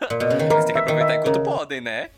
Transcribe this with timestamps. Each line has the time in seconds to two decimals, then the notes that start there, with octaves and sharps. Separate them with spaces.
0.10 A#2
0.20 B2
0.30 C#3
0.39 D#3
0.50 E3 A#4
0.76 E5
0.88 D#3
1.01 E5
1.26 C#3 A#4